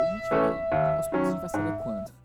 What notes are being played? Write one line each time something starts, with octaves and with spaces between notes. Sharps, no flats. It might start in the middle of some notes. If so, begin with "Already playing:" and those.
Already playing: E5
E3 A3 C#4
D#2
D#3 F#3 C#4
G#2